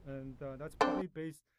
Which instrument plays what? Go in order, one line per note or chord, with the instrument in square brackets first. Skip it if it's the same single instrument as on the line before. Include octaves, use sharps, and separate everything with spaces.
[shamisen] C4 D4